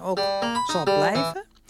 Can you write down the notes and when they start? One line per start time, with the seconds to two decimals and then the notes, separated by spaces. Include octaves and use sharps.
0.17 G3
0.42 A#3
0.55 B5
0.69 D#4
0.87 G3
1.15 E3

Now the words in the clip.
ook zal blijven.